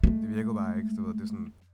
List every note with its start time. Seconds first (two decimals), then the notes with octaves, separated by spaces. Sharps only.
0.03 G#3 A3